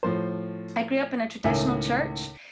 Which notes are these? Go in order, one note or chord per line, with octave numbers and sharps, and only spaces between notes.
A2 F3 C5
C#2 A2 D#3 E5 G#5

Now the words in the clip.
I grew up in a traditional church